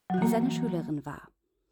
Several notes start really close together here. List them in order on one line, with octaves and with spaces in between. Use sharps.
F#3 F#4 E3 A#3